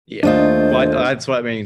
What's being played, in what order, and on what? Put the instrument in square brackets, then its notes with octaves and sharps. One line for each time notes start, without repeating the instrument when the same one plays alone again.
[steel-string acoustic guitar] D#2 A3 F4 [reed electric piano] D4 D#5 [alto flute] C5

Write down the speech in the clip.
Yeah. Well, that's what I mean.